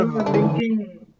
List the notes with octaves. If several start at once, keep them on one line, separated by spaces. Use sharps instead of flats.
E4
D3 D4
E3 C#4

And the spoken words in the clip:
of the linking